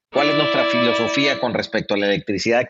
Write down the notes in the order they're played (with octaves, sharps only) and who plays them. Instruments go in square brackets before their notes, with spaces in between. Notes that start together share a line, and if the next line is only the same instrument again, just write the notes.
[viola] E4 D5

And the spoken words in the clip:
¿Cuál es nuestra filosofía con respecto a la electricidad?